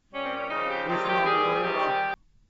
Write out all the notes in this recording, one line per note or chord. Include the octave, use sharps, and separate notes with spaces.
A#2 G3 C#4
C4
C#4
C#3 F3 D#4
G4
C3 D#3 G3 G4
F4
G4
A#2 G3 G#4
C3 D#3 G3 G4